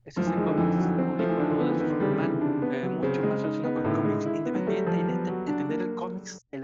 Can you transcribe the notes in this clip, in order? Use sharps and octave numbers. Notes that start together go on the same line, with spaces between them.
F#2 F3
E3
D#3 G#3
D3
F2 E3
F#3
C4
F3 A3
E3
D#3 D4
D3
D#3 B3
E3
D#3 B3
D3
C#3 G3
C3
E3
D4
B3
F#3
C#3 C4
G#3
D#4
B3
D#3
A2 D3
G#3
E4
B3
F#3
G3 A3
F3
B3
F#3
D4
A#3